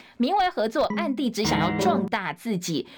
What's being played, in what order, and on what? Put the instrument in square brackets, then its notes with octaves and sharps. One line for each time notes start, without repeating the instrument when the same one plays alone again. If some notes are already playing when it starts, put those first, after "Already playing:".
[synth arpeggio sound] G#3 B5
[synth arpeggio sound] D2 [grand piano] G#2 [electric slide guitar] E3 G#3
[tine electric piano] F#3 G3 A3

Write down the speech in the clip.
名为合作，暗地只想要壮大自己。